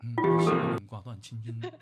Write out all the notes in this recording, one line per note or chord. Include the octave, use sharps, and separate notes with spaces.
F4
E2 G4
G4
C3 F3 A#3 A4